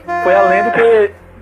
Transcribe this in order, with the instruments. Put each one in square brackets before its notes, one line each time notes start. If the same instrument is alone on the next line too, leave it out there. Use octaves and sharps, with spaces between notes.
[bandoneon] F4